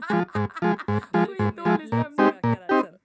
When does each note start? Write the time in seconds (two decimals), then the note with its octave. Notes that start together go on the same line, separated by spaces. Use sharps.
0.10 F3 G#3
0.35 G#2
0.62 F3 G#3
0.88 G#2
1.14 F3 G#3
1.39 G#2
1.65 F3 G#3
1.92 A#2
2.18 G#3 C4 D#4 G4
2.44 A#2
2.69 C4 D#4 G4